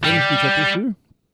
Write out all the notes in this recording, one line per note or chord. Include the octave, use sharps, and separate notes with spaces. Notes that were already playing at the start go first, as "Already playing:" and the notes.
G3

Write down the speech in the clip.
fra Ok. 1977.